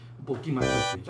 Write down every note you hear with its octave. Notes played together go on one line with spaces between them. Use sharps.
C2 B4 D5 G5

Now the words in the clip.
um pouquinho mais para frente.